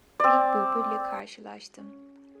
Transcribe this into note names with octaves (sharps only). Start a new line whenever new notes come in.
C4 D5